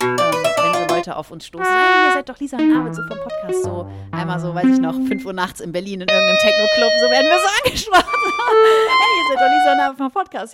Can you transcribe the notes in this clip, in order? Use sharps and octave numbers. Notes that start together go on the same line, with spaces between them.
B2
D5
B4
E5
D4
F4
F4
F#4
D#4
E3
F6
C#5
D#5
F#4
G2
E3
C4
C7
D#5
D6
A4
C6
F#5